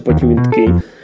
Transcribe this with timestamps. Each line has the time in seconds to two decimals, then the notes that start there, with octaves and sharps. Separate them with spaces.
0.09 D#2
0.21 D#2
0.37 B2
0.52 A4
0.67 F2